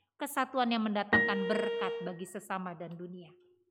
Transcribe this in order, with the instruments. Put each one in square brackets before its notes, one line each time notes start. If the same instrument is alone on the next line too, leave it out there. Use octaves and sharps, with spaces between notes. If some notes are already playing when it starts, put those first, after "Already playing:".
[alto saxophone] A#4 [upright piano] A#6